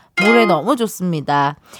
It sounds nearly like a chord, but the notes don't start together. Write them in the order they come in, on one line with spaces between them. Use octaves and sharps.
F4 D#5 G#4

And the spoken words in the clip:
물회 너무 좋습니다.